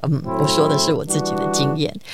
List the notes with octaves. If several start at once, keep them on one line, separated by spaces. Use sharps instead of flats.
A2 F#3 C4 E4
E3 G3 D4 F#4